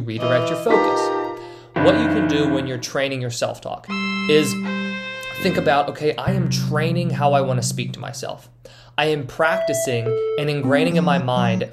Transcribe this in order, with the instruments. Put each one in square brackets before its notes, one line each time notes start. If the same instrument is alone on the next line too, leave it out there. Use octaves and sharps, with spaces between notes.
[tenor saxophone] E3 [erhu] D#5
[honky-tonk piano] D#4 A#4 A5 [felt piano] F4 B4 B6 [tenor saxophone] G4 [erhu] A#5
[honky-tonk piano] F#1 C#3 [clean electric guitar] E3 D4 D#4
[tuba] G3 [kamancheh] C6 E6
[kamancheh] C5
[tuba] F#1
[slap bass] C3 F#3
[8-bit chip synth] E5
A4
C4
F3
F#3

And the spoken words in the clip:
redirect your focus. What you can do when you're training your self talk is think about okay, I am training how I want to speak to myself. I am practicing and ingraining in my mind